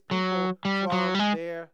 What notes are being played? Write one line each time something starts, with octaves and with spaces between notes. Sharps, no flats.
F#3
G3
F#3
G3
G#3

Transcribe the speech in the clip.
people from their